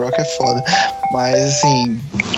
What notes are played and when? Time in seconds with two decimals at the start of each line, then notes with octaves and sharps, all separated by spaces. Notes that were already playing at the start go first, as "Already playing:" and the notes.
Already playing: B4
0.13 E5
0.43 G5
0.73 G5
1.03 G5
1.33 D5
1.63 A5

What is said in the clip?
Rock é foda. Mas assim,